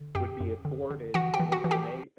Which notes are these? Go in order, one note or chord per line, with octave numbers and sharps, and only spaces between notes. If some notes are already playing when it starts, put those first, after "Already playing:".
Already playing: D3
F#2 G4 G5
F#2
D3
D3
E3 F#4 F#5
G4 G5
E3
F#4 F#5
E3
G4 G5